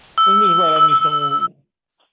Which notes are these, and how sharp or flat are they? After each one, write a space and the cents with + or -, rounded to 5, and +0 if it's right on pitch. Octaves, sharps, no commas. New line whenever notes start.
E6 +0
E6 -15